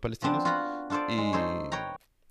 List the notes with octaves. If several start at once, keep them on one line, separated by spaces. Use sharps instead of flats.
F3 B3 C4 D4
F4 F#4 B4 F5 F#5 B5
D4 F4 A4 C5 D5
G#3
D#4 A4 C5 C#5
B4 C#5 G5 A#5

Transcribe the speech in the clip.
palestinos. Y.